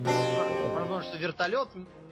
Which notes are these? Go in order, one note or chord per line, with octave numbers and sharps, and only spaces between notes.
F2 C4 D4 F#4 G4 A5 C7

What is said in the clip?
Потому что вертолет